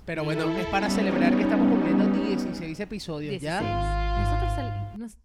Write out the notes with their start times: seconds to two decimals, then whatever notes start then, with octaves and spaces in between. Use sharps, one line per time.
0.13 E4 A4
0.74 G3 B3 C#4 D#4
3.60 G#1 F4
4.17 G#2